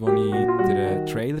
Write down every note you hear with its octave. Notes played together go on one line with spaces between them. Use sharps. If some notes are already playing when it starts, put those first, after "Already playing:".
A#3 G4
A#2 F#4
F4
G3 F#4
D#3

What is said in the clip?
als ich den äh, Trailer